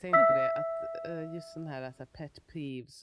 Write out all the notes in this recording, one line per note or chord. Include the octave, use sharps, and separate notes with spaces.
E5 E6 B6